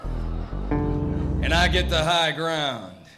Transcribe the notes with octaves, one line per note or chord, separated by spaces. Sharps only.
E1
G1
F1 D3
C2